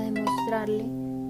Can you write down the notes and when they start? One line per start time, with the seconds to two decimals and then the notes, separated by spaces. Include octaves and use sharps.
0.16 E5
0.27 B5
0.38 A#5